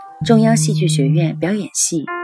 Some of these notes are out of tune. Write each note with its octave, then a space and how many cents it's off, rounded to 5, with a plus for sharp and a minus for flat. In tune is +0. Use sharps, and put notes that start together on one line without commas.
D#3 -10